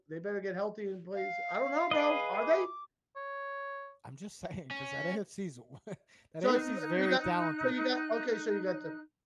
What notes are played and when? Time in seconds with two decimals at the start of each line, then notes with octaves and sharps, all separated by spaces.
1.15 F5
1.91 G#4 B4 D#5
2.41 D6
3.16 C#5
4.71 C#4
6.45 D#4 F#6